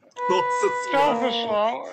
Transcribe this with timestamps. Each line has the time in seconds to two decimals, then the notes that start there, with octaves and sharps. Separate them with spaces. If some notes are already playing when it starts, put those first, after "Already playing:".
0.19 B4
1.08 A#3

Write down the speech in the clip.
Nossa Tchau, senhora. pessoal.